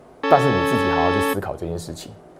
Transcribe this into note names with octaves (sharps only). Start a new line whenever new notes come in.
C#4 A4